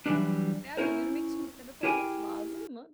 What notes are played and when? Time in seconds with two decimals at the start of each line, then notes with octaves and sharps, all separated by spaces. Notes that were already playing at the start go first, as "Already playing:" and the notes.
0.06 E3 F#3 G3 D4
0.77 C#4 E4 A#4 C5
1.83 E4 G4 G#4 A#4 G5 G#5